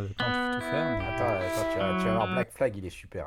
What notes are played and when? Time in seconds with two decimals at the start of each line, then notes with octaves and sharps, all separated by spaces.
0.20 B3
0.61 E4
1.00 G4
1.41 E4
1.80 F#3
2.21 F#3